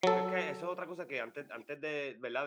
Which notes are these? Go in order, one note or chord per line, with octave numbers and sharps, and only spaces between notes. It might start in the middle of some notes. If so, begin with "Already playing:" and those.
F#3 A4